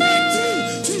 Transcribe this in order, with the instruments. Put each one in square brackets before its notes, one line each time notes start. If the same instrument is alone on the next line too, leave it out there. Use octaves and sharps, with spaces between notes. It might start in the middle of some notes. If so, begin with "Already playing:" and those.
Already playing: [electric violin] F5